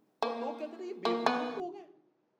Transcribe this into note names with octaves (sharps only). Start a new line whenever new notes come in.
A#3
A#3
B3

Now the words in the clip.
اور لوگ کہتے تھے یہ بے وقوف لوگ ہیں۔